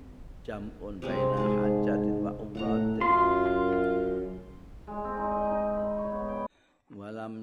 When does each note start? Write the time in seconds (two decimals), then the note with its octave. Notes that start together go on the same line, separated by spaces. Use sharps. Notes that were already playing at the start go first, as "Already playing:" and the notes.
1.02 C3 G#3 C4
1.37 G#2 G#4 A5
2.55 A2 A4 F#5 A#5
3.01 F#2 F4 C6
4.87 G#3
5.04 C4
5.17 D#4
5.31 D#5
5.45 D#4
5.76 B5
5.98 C#5
6.12 B3
6.28 G5